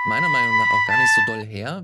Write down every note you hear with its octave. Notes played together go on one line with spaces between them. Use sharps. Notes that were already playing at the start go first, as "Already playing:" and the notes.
Already playing: B5
A5